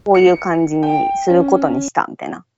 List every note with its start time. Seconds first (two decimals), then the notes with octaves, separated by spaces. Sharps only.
0.15 C#7
0.83 G5
1.30 C#4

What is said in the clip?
こういう感じにすることにしたみたいな。